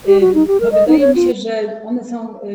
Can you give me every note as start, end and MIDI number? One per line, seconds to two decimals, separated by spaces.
0.07 0.18 67
0.20 0.33 66
0.35 0.46 63
0.47 0.60 67
0.60 0.69 70
0.72 0.86 75
0.88 0.98 63
1.00 1.11 73
1.16 1.30 65